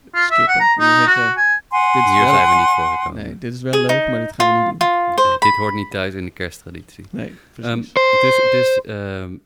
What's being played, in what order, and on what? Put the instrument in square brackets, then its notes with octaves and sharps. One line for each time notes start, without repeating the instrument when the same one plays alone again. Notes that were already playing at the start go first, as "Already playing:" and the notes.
[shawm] F4
E5
F#5
A#5
D#4
F#4
G#5
[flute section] F#5 G#5 C6
[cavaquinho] G#4
D#4
F4
F4
C5
B5
[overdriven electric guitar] C5